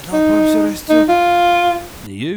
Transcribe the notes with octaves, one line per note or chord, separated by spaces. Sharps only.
D#4
D#4
F4